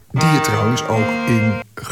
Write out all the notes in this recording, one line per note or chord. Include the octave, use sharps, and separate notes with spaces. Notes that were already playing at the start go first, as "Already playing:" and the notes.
D#3
A#3 C5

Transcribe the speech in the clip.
die je trouwens ook in